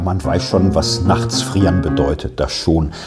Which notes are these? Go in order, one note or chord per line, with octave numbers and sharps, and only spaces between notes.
C3
G#2
A#2
A#2
C3
C#3
C#3